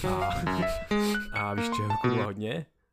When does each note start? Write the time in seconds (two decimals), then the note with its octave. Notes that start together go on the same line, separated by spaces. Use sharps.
0.04 F#3
0.22 F5
0.47 F#2
0.62 E5
0.91 G#3
1.14 F#6
1.36 C#7
1.58 A#3
1.72 C6
1.90 A5
2.04 B2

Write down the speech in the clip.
A, a víš čeho kurva hodně?